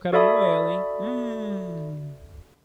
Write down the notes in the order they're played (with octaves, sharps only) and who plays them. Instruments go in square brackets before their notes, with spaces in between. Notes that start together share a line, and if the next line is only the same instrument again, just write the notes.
[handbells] F#4 A4 D5 E5 B5 D#6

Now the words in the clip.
quero a moela, hein? Hum.